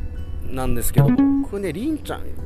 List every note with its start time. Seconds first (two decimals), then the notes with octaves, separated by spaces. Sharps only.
0.98 C#3
1.08 B3
1.18 C#4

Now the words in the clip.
なんですけど僕ね、りんちゃん